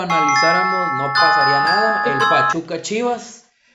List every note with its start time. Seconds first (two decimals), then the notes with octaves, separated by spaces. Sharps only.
0.10 G#5 C#6 E6 C7
0.29 C7
0.36 A6
1.15 G#5 C6 D#6 F#6 A6
1.41 A6
1.67 G#6
2.20 C6 E6 G#6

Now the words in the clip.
analizáramos no pasaría nada. El Pachuca Chivas,